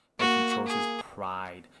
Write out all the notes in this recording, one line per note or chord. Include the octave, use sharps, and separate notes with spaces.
A#3 F#4
G#4